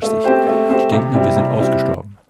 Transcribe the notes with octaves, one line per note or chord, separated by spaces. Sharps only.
A3
C4 G4 C5
A3
C4 G4 C5
C3
G3 C4 E4
C3
G3 C4 E4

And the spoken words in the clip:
Sicht. Die denken, wir sind ausgestorben.